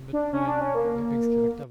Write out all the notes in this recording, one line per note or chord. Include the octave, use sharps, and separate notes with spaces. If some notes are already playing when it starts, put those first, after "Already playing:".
D4
C#4
D4
C#4
A#3